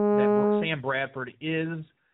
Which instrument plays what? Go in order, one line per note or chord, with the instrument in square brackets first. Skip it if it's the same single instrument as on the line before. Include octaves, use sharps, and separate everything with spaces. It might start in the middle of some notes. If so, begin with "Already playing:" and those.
Already playing: [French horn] G#3